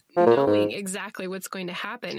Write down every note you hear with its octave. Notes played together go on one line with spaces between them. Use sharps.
F3
A#2
C#3
G#2